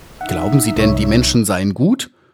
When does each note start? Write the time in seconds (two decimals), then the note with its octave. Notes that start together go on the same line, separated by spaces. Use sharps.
0.21 D#4 E5 F#5
0.76 C2 C#5